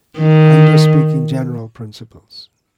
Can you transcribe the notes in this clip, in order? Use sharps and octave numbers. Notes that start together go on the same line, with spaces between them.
D#3